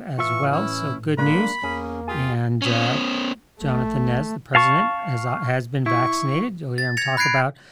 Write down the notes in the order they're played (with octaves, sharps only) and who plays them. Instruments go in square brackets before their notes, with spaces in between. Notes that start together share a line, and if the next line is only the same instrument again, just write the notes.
[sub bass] A2 [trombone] E3 [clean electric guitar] F4 E5 [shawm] C#6
[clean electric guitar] C#4 [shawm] E4
[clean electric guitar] G#3 D4 [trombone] A#3 [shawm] B5
[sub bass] E2 [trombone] A#3 [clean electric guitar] C#4 G#4
[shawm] F4 [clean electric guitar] G4 G#4
[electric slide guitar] B3 C#4
[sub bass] A1 [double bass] A3
[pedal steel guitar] F5 A5 C#6
[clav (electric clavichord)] E4 [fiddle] C#6
[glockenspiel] A6
G#6 A#6 C#7 F7
B5 F#6 G#6 C7 D7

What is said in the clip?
as well. So good news. And uh, Jonathan Nez, the president, has, uh, has been vaccinated. You'll hear him talk about